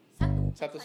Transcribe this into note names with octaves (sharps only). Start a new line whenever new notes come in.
G1